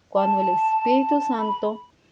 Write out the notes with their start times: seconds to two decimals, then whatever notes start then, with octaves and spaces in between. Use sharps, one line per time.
0.15 A5
1.38 B5